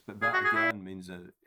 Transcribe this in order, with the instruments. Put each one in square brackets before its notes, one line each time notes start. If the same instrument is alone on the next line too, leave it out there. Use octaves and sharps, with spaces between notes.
[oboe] G#4
F#4
G#4
E4